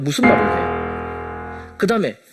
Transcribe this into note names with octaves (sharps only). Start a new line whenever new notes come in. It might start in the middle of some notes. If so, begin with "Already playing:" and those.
E1 G#3 F4 C7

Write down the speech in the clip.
무슨 말을 해요? 그 다음에